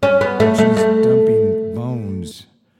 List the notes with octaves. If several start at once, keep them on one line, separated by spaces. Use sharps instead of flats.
C#4
B3
A3
A3
A3